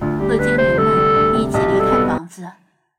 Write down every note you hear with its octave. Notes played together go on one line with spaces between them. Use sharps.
D2 F4
G3 G4
D2 B4
C3 C5
D2 A4
G3
D2
C3
B1 G4
G3
A4
B3